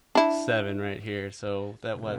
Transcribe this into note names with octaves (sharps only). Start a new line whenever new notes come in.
D4 E4